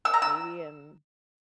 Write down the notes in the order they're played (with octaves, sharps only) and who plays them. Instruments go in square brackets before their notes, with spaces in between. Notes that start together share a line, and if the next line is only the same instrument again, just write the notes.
[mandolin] E6
A#5
E6